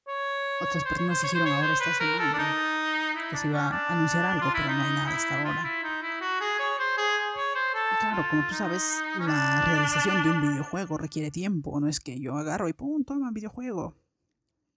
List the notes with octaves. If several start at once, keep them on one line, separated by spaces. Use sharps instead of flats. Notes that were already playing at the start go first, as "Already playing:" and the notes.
C#5
C5
C#5
C5
C#5
C5
C#5
C5
B4
A#4
A4
D4
D#4
E4
D4
C#4
D4
F4
E4
D#4
E4
F4
E4
D#4
E4
F#4
G#4
C#5
C5
G#4
C#5
C5
A4
F4
D#4
C#4
D4